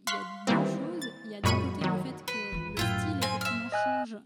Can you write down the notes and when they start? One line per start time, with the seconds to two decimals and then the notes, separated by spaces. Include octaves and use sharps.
0.07 F5 C6 C#6 F#6 B6
0.47 D#3 E3 G3 A#3 C4
1.02 A6
1.44 F#2 A#2 G#3 B5 C#6 D#7
1.81 D#3 F#3
2.28 B4
2.52 F2 E3
2.77 F#2 A2 E4 F4 G5
3.22 C4 G#5
3.41 E5 F6
3.72 D#5 G#5 F#6